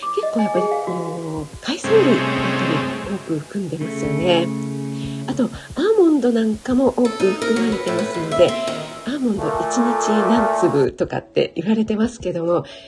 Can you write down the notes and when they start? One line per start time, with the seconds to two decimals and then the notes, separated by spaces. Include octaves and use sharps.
0.03 D6
0.23 D#5
0.39 G#5
0.57 G#4
0.72 F5
0.87 F#4
1.84 G2 C3 G#3 A3 C4 C#4
3.81 C#3 A3
7.05 A4
7.20 D#4
7.42 A#4
7.56 F#3
7.72 B4
7.87 A2
7.99 B4
8.14 G#2
8.31 E5
8.48 C4
8.67 D#3
9.38 A#2 A3